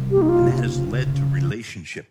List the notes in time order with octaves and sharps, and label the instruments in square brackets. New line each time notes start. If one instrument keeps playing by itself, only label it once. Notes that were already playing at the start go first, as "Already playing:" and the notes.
Already playing: [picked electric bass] C3 G3
[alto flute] G4
[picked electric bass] A#3
[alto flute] D#4
F4
[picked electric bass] C3
C#3
C#3
C#3